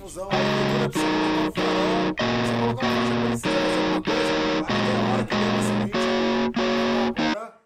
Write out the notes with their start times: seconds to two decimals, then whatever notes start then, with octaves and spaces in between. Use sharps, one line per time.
0.33 C#3 G#3 F#4 D#5
0.95 F#3 D#4 A#4
1.57 F#3 D#4 A#4
2.19 A#2 A#3 F#4 D#5
2.82 A#2 A#3 F#4 D#5
3.45 F#3 D#4 A#4 C#5
4.07 F#3 D#4 A#4 C#5
4.69 A#2 G#3 F#4 D#5
5.32 A#2 G#3 F#4 D#5
5.94 A#3 F#4 C#5
6.56 A#3 F#4 C#5
7.18 A#3 D#4